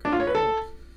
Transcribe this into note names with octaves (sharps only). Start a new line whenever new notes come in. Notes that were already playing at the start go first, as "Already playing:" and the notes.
D4
F4
C#5
B4
A4